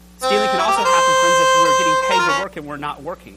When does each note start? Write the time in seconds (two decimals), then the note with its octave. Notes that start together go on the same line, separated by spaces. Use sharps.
0.23 C4
0.58 E4
0.68 G4
0.77 A#4
0.85 C5
1.65 C5
2.02 C5
2.11 A#4
2.19 F4
2.28 C#4